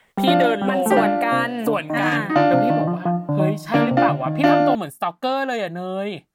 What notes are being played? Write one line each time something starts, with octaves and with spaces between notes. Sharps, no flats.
G3
F3 D4 F4
G3
A3 G4
G3 D4 F4
C3
D3
D#3
D3
D#3
D3
D#4
D3 D4 F4
C3
D#3
D#3
F3
F3
D3
D#3
D3 A#3 D4
C3
D4 F4
D3
D#3
D4 F4